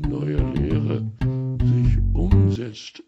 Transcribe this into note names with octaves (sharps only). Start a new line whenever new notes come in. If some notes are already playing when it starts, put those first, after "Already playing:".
D3
C3
D2
A2
C3
B2
F#1
G2